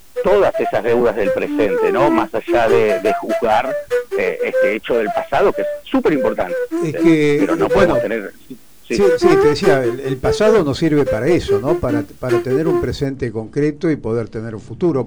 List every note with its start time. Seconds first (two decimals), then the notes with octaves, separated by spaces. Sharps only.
0.16 B4
0.30 C5
0.44 D5
0.54 E5
0.64 F5
0.74 E5
0.84 D5
1.25 C5
1.46 D4
1.68 B4
1.78 A4
1.88 G4
1.97 F4
2.07 E4
2.48 F4
2.68 G4
2.89 E5
3.05 E5
3.09 F5
3.30 E5
3.50 E5
3.65 E5
3.71 D5
3.91 B4
4.12 G4
4.25 A4
4.39 B4
4.52 C5
4.93 D5
5.06 F5
5.14 E5
5.34 E5
5.54 D5
6.16 C5
6.49 C5
6.57 B4
6.71 E4
6.77 F4
6.98 E4
7.39 D4
7.49 E4
7.59 G4
7.70 B4
7.80 C5
7.93 D5
9.02 B4
9.21 F4
9.32 G4
9.43 A4
9.63 G4
9.84 F4
10.05 G4
10.25 A4
10.45 B4
11.06 C5
11.27 B4
11.48 G4
11.68 F4
11.89 D4
12.29 F4
12.50 G4
12.65 G4
12.70 F4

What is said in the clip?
todas esas deudas del presente, ¿no? Más allá de, juzgar eh, este hecho del pasado, que es súper importante. Es que, pero no podemos tener... Sí. sí. te decía, el, el, pasado nos sirve para eso, ¿no? Para, para tener un presente concreto y poder tener un futuro.